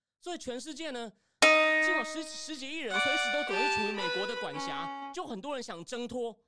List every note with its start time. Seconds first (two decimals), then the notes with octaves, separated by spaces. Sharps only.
1.42 D#4
2.90 D5 F#5
3.48 G4 A5
3.96 B4 B5
4.53 C#4